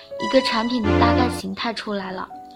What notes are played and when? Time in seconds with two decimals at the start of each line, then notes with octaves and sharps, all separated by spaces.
0.19 B5
0.83 F2 D4 F4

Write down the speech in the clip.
一个产品的大概形态出来了，